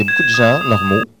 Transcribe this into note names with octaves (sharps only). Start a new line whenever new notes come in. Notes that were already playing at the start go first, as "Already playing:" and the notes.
Already playing: E7
G#6
D#6
D#6
D#6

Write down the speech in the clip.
a beaucoup de gens normaux.